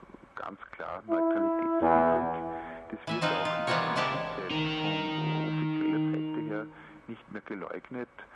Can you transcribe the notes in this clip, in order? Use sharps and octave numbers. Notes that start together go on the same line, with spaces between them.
E4
E2
E3 E5 G#5
C4 D#4 F4 B4
F4
E3 G3 B3 C4 A#4 C#5
C#3 G#3 C4 E4 G4 A5
D#4 A#4